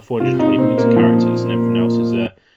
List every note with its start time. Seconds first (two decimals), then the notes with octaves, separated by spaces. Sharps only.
0.20 C3 F4
0.39 D#4
0.58 A#2 C4
0.78 A#3
0.96 F3